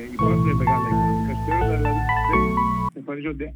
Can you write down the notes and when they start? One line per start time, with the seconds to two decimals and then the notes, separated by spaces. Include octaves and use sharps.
0.19 B1 A2 E3 A3 C#6
0.67 A5
0.90 B1 A2 E3 A3
1.51 A5
1.61 A1 A2 A3 F#5
1.85 A5
2.09 B5
2.16 A5
2.24 B5
2.33 B1 B2 F#3 A3 C#6
2.57 B5